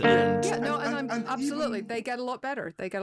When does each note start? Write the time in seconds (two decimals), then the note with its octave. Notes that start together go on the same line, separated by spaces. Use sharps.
0.03 D3 A#3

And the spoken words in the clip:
And yeah, no, and, and- I'm and absolutely. even- they get a lot better. They get